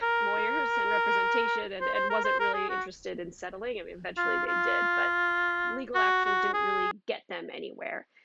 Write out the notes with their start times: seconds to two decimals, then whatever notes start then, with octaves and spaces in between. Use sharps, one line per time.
0.03 A#4
1.81 C5
1.95 C5
2.10 A#4
2.25 C5
2.40 A#4
2.54 G#4
2.69 F#4
4.18 F4
4.47 F4
5.95 F#4
6.25 F#4
6.54 G#4